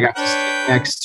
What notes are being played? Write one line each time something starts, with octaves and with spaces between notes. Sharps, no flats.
D4 B4 C#5 G5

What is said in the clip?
got to sit next